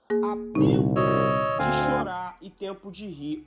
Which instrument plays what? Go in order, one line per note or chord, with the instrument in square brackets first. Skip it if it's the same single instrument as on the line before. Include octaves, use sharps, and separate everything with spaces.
[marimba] A#3 G#4
[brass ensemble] C2 [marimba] A#2 D3 D#4
[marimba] F#4 [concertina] C#5 D#5 E6
[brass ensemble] D2 [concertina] C4 F5 G#5